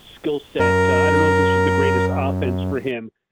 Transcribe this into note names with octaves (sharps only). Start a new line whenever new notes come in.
F#2 A#4